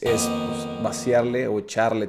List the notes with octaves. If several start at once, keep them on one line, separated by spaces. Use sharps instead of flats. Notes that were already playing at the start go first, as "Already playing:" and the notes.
F2 D#3 A#3 B3